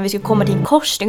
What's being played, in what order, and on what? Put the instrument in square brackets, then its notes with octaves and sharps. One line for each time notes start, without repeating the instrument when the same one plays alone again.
[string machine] C#3 E3 G3 A4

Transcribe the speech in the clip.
vi skulle komma till en korsning.